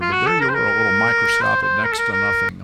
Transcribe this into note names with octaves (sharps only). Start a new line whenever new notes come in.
F4
F#4
A4
A#4
C5
A#4
C5
C5
A#4
A4
A#4
A#4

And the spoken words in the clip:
But there you were, a little microscopic, next to nothing.